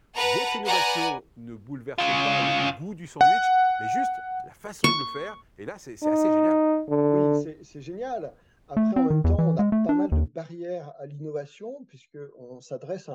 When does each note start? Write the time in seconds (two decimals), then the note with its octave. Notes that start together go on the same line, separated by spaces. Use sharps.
0.15 B4 F#5 A5 A#5
0.66 B4 D5 F#5 G#5 A#5
1.98 C#3 F4
3.21 F#5
4.84 C#6
6.03 D#4
6.89 D3
8.77 A3
8.96 C4
9.10 D#3
9.24 E2
9.39 E3
9.59 G#3
9.72 A3
9.89 D4
10.12 D#2